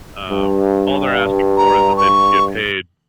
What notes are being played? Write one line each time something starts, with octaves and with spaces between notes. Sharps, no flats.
G2
A#5
C#6